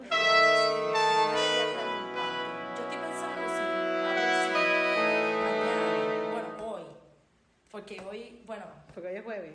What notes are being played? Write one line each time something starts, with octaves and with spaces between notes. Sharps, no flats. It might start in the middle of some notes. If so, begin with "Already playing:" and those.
D#3 A3 D#4 E5
A5
B4
B2 F#3 C#4 E4 B4
B4
F#3 B3 E4
F#5
D#5
A2 E3 A3 D#4